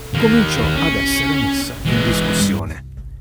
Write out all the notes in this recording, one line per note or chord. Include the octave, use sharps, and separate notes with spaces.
D#2 A#3
C#4
E3 G#3